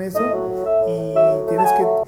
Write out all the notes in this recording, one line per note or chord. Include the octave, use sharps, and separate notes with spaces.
A2 D#5
F#3
A2
A3 E5
A2
A2
F#3 E5
A2
A3
A5
F#3 G#5
A3